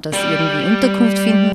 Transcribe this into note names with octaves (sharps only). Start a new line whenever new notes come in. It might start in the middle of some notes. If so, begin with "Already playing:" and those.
G3